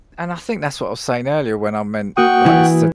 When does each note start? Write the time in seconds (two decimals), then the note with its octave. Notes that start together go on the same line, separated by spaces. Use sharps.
2.17 A#3 F#4 F#5 G5 C#6 D#6
2.46 E3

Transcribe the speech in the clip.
And I think that's what I was saying earlier when I meant, like I said,